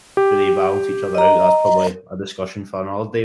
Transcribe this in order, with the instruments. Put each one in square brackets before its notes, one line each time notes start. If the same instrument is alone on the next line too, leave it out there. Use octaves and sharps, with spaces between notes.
[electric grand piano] G4
[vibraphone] D#5 A#5